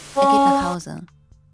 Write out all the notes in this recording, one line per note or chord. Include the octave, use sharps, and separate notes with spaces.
C#4